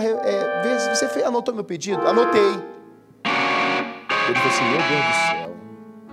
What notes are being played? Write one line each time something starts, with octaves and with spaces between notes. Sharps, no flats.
A#3 C4 D5 G5
A#3 E4 F4 G#4 A4 G5
A#3 C#4 D4 F#4
G#4 C5 C#5 D#5
F4 C5 C#5 G5
E5 G#5